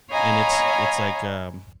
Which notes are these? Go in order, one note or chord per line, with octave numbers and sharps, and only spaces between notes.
C#5 D#5 F5 G#5 A#5 B5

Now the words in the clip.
And it's it's like um,